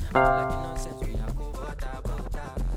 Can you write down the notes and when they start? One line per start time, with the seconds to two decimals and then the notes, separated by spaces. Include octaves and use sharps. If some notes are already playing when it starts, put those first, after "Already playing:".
0.15 C3 F5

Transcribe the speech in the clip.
anulagi nonsense oya kó bọta bọta